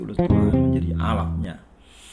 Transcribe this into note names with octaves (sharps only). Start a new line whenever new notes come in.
F3
E2 G#2 C3 G#3
C3 C4